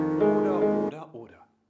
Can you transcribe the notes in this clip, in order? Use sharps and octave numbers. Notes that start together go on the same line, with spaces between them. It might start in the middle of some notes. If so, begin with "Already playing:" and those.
Already playing: F2 D#3
G#3
G#3